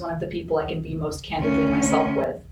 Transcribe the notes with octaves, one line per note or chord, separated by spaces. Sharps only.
D2 C#4